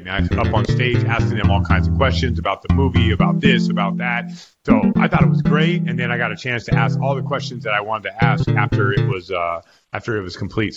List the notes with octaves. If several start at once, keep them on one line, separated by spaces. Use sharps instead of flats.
F2
E2 G2
F2 A2
G2 A#2
A#2 D3
A2 C3
G2 A#2
F2 A2
E2 G2
F2
F2 A2
E3 G3
F3 A3
A3 C4
G3 A#3
F3 A3
E3
D3 F3
E3 G3
C3 E3
C3 E3
C3
A#2 D3
A2 C3
A#2 D3